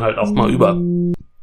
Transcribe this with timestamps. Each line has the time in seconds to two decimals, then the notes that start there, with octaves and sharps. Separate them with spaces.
0.22 G#3
0.52 F3